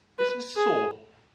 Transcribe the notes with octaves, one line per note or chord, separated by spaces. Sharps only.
B4
G#4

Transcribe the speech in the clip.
es ist so,